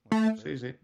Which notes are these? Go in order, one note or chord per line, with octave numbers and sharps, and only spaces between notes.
A3